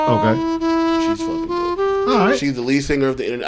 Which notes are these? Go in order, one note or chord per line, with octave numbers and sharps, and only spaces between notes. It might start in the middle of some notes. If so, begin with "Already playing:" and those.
Already playing: D#4
E4
E4
E4
F4
G4
G#4
G4